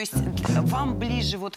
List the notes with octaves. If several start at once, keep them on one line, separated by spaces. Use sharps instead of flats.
C#2 C3
G#1 F#2
A#2 D#3 E3 B3
C2
G1
D2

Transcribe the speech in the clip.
есть вам ближе вот